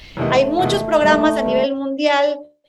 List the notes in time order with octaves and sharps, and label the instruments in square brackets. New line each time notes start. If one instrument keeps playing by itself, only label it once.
[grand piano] E2 C3 D#3 G#3 B3 [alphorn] A3
[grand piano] E2 C3 D#3 G#3 B3
[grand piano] G2 D#3 G3 A#3 [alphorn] A3
[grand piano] D#3 G3 A#3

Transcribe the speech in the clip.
Hay muchos programas a nivel mundial